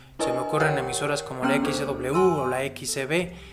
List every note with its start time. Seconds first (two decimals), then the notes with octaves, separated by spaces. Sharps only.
0.19 D4 E4 A#4 B4 D#5 G#5
0.60 G4 A#4 C#5 F#5 G5
1.43 A3 B3 C#4 G5 F6 F#7
1.62 D4 G#4 A4 C5
2.13 G#5 C6 E6 D#7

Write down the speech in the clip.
Se me ocurren emisoras como la XW o la XCB